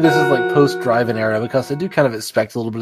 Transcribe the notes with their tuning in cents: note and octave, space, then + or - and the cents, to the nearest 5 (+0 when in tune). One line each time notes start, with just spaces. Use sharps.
F3 +0 F#4 -20 A#4 +5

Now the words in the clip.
This is like post drive-in era because I do kind of expect a little bit